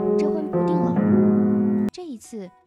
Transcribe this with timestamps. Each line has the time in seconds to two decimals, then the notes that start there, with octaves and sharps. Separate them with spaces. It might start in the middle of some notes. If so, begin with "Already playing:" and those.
Already playing: F#3 G#3
0.53 F3
0.83 A#2
0.96 G#2
1.11 B2